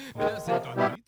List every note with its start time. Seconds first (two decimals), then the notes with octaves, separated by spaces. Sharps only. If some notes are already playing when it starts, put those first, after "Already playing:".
0.16 D#2 D#3 G#3
0.46 C3 F3 A#3
0.75 B2 G3 B3 E4 G4